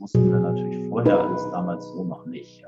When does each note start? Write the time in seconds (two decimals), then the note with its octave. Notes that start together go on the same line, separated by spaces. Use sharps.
0.15 B2 F#3 G#4
1.06 D#4 B4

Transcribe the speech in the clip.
wussten wir natürlich vorher alles damals so noch nicht.